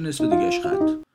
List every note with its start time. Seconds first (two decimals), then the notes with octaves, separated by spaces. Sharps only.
0.20 D#4
0.31 F4
0.64 F4
0.72 G4
0.81 D#4